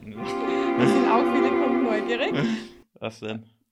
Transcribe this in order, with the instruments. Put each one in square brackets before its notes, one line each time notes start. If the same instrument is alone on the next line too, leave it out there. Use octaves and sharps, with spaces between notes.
[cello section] B3 C#4 F4 G4